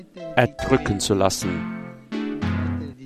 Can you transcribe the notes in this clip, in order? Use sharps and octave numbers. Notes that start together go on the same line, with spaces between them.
C5 E5
B1 E5 G5 G#6
B3 F#5
C3 F3 A3 C#7
A3 D4 E4 F#4 G#4
F#2 B2 E3 F3 G#3 B3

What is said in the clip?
erdrücken zu lassen.